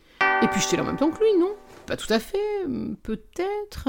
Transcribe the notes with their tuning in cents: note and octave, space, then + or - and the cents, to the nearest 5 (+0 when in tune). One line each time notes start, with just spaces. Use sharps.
B3 +5 D4 +0 G4 -30